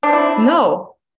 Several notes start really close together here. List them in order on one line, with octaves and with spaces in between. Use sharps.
D4 C4 E4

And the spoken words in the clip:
no